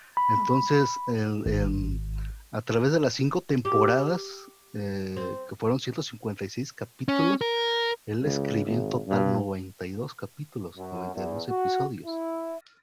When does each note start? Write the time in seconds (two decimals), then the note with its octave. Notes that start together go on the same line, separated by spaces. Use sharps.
0.17 B5
1.46 G#1
3.65 G4
5.16 C4
7.08 C#4
7.41 A#4
8.22 C#2
8.66 G#1
9.07 G2
10.77 F#2
11.15 E2
11.49 F#4
12.06 E4